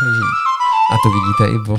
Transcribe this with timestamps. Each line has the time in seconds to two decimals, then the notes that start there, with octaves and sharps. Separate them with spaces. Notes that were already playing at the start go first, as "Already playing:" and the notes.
Already playing: F6
0.22 D6
0.33 E6
0.46 C6
0.59 B5
0.73 A5
0.86 B5
1.00 C6
1.13 D6
1.23 E6
1.33 D6